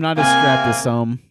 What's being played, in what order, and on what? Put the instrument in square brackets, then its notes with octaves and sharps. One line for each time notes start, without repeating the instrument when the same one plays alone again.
[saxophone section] C3 A#3 [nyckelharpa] G#5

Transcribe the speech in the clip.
not as strapped as some,